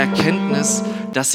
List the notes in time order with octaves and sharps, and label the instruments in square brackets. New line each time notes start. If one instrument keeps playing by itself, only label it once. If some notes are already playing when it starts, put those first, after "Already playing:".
Already playing: [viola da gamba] G3 [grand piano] F4
[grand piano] A#4
A#4
A3
A#4
A3